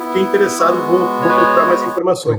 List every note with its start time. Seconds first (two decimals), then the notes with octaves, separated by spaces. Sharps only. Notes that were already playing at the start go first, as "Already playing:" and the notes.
Already playing: B3 E4
0.59 G#3 B3 F#4
1.22 C#5
1.29 B4
1.37 C#5